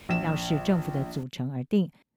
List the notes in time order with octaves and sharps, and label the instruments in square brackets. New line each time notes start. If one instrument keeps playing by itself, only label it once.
[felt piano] A#1 E7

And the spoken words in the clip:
要视政府的组成而定。